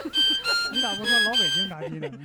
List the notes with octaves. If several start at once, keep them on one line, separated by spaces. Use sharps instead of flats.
G6
F6
G6
G#6
G6